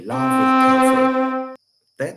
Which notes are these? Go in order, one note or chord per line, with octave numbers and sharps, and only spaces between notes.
C4